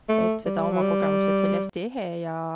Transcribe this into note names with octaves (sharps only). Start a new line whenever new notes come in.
A3
G3
F#3
G3